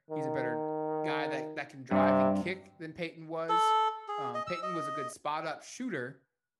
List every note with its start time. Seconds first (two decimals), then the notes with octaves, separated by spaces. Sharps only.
0.10 D#3
1.91 G2 C3
3.49 A4
4.08 G#4
4.34 D#5
4.47 E6
4.63 D#5